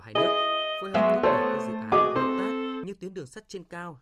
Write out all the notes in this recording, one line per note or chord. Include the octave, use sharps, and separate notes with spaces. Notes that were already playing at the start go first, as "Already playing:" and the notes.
E4 G#4 D#5
F#3 G#3 B3 E5
A3 A4 C5 C#5
F#4 G#4 D#5 D6
C4 A4 C5